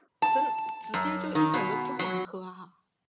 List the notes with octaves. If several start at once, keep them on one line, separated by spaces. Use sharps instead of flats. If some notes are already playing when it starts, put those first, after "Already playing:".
A5
F#2
D#3
B2
F#3